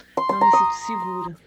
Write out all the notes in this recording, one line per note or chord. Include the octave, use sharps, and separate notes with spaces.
C6
C6
A#5
D#6